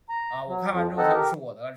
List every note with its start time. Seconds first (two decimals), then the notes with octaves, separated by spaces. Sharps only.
0.09 A#5
0.48 F#3
0.71 F2 F3
0.98 C4 D#4 A4 D#5 F#5 A5
1.14 G4 A#4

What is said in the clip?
啊！我看完之后，他就是我的了。